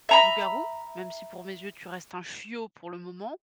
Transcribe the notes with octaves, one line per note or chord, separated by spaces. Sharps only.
E5 A#5 B5